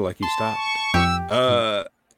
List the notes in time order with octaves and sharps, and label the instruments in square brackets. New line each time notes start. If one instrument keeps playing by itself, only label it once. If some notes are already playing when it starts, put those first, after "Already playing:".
[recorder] A5 [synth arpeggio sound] C6
[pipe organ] C#6
[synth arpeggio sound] F2 [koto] G4 [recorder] E6